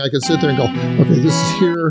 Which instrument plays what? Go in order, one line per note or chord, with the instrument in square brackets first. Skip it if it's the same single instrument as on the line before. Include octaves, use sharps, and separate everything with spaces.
[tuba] F#2 [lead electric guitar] C4 G5
[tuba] B2 [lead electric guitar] E3 [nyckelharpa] B3
[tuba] E2 [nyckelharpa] C#4 B5